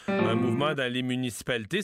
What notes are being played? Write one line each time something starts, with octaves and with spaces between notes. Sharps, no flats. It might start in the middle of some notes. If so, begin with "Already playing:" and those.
G3
A2 F3